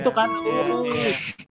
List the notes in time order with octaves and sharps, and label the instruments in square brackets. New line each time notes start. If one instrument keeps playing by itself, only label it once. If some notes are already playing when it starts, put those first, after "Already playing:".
[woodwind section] E4 C#6
[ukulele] F4